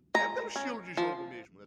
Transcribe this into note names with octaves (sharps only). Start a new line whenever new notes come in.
G#3 A#5
C#4
F3